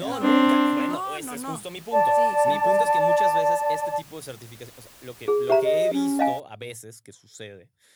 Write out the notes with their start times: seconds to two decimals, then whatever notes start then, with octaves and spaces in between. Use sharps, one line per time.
0.22 C4 D4
1.92 D5 A5
5.28 G#4
5.49 G4 C5 E5 A#5
5.64 D#5
5.93 C#4
6.19 D#5 F5 G#5